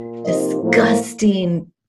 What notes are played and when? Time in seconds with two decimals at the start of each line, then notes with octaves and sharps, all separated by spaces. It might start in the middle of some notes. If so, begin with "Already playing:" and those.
Already playing: A#2
0.25 C3 F3 A#3 D#4 D#5
0.61 A2 F3 A#3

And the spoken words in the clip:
disgusting